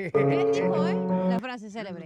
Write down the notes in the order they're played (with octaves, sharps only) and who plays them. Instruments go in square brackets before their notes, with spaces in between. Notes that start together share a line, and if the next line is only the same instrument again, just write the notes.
[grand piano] C#3 [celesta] A4
[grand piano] F#3
F#3